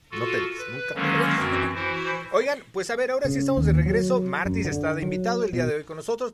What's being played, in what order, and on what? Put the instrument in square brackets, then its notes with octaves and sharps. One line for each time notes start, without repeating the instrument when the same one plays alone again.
[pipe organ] F4 F#4 A4
B4
D3 D#3 F#3 G#3 A#3 C#4
F#2 E3 C4 F#4
E3 E4 F#4 C5
[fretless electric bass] C#3
D#2
F#3
F#2
D3
F#3
B2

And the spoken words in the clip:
No te dejes, nunca te dejes. Oigan, pues a ver, ahora sí estamos de regreso. Martis está de invitado el día de hoy con nosotros.